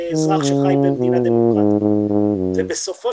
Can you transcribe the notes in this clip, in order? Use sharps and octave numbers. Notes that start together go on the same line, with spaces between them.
D#3
C#3
B2
A#2
G#2
G#2
G#2
F#2